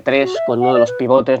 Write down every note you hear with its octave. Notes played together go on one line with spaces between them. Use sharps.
F#4
E5
F#5
D5
B4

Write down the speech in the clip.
tres, con uno de los pivotes,